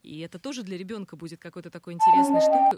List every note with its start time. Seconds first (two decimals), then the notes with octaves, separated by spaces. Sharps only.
2.00 A5
2.15 C#4
2.33 D#5
2.51 G5